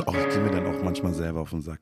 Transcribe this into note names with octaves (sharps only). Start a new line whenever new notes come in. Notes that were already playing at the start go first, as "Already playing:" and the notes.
C#4 D4 G#4 C#5